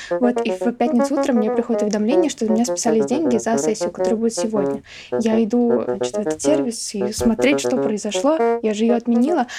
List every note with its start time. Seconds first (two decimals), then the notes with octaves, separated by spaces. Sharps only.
0.11 F3
0.23 G#3
0.36 A#3
0.49 F#3
0.61 F#3
0.86 D#4
0.99 C#4
1.17 C#4
1.35 B3
1.47 B3
1.55 A#3
1.73 G#3
2.11 F#3
2.49 F#3
2.67 F3
2.87 D#3
2.99 C#3
3.12 B2
3.25 B2
3.33 A#2
3.53 C#3
3.62 D#3
3.81 F3
3.99 F#3
4.37 F3
4.55 C#3
5.12 B2
5.31 A#2
5.69 B2
5.87 B2
6.00 B2
6.13 G#3
6.26 D#3
6.44 C#3
7.00 B2
7.20 B2
7.38 B2
7.52 C#3
7.64 B2
7.76 C#3
8.14 F#3
8.39 A#3
8.89 G#3
9.14 B3
9.27 G#3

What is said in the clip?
Вот, и в пятницу утром мне приходит уведомление, что у меня списались деньги за сессию, которая будет сегодня. Я иду, значит, в этот сервис и смотреть, что произошло. Я же ее отменила, отменила.